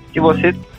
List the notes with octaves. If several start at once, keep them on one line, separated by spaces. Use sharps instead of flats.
F#2 C#3 F#3 B3 F#4